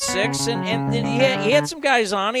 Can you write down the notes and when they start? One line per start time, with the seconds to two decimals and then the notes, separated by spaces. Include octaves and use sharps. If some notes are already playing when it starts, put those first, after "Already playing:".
Already playing: C#5
0.08 B3
0.23 C#3
0.39 C#3
0.55 F#3
0.72 C#3
0.87 C#2
1.04 C#3
1.19 G3
1.35 D3
1.52 D3